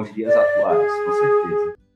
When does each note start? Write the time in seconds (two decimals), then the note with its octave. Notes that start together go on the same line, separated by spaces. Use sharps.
0.25 D5
0.69 G#4